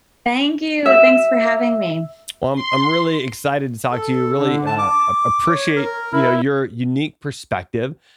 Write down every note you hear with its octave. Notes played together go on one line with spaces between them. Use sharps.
E5
C6
A4
D3
A5
D6
C#5
A#4
E4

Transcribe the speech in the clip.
Thank you. Thanks for having me. Well, I'm, I'm really excited to talk to you. Really uh, appreciate you know your unique perspective.